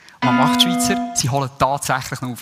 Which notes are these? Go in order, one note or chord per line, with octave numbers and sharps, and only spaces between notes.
B3 F5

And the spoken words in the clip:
Und was macht die Schweizer? Sie holen tatsächlich noch auf.